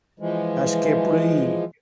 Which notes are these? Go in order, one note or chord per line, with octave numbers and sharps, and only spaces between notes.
E3 F3 G#3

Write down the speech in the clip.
Acho que é por aí,